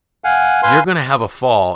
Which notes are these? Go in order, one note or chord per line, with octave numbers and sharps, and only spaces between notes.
F5 F#5 G#5
B4 F5 G#5 C6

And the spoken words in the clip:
you're going to have a fall.